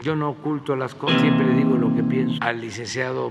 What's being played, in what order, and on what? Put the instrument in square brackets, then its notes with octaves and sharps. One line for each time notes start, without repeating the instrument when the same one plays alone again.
[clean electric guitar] D#2 C3 E3